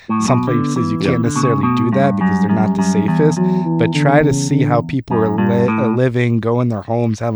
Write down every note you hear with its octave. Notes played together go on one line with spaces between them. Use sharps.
A2
F#3
B2
D3 B3
E3
E3 B3
D3
B2 A3
C#3
B2
G2
F#2 G3
F#2
F#2
E2
E2 F#3
E3
D3
C#3
D3
F#2 F#3
G2 G3
A2 A3